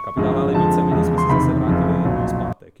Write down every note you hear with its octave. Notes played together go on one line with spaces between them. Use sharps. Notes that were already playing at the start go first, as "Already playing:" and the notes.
Already playing: C#6
G#1 F#2 D3 F3 G#3
F2 D3 F3 G#3 A5
E2 C#3 F3 G#3
C6
F#1 E2 C3 D#3 B5
F#1 F2 C#3 F3
B1 A#2 F#3